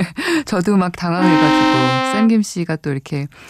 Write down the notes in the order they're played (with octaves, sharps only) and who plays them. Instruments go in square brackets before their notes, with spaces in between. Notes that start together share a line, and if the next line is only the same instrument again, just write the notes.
[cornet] C4 [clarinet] D#4